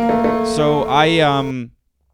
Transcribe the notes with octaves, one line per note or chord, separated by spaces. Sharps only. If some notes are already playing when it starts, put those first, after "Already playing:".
Already playing: A#3
A3
A3